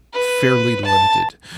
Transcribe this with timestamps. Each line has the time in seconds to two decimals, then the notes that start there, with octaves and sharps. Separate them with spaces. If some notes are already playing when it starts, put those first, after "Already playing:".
0.13 B4
0.85 A5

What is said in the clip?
fairly limited